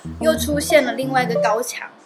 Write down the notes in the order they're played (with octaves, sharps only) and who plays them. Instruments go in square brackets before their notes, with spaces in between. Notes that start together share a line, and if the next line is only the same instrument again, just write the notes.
[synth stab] E2
A#3
E2
E3
F4
C#4
D3
F3
D5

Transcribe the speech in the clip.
又出现了另外一个高墙，